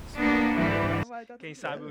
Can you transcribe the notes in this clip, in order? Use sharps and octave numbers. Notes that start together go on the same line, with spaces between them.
A#3 B3 D4
G#2 D3 E3 G3